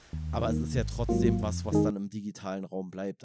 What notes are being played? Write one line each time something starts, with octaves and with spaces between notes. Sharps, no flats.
D#2
D#3 A#3
G#1
G#2 F#3 A#3 F4
F2
D#3 G#3 D#4 G#4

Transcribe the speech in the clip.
Aber es ist ja trotzdem was, was dann im digitalen Raum bleibt.